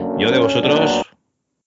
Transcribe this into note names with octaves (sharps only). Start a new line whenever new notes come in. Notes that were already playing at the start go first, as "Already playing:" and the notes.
Already playing: F#2 D3 A#3
C#4
A#2 F#3 B3 D4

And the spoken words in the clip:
Yo de vosotros